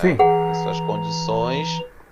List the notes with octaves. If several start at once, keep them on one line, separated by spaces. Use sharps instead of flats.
E3 G#4 F#5 A#5